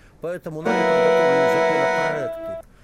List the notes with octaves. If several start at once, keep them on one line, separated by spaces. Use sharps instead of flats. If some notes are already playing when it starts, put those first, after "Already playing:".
F#3 A#3 B3 E4 A#4 B4 F#5